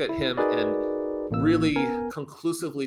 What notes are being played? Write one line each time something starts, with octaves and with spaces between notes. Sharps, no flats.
E4
D#4 F#4 G#4 A#4 B4 D5
A1 A#3 E6
B3 A#4 G#5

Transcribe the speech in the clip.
at him and really conclusively